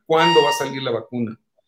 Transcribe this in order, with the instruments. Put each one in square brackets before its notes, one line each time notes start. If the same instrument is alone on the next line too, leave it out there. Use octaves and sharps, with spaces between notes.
[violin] A#5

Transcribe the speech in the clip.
¿Cuándo va a salir la vacuna?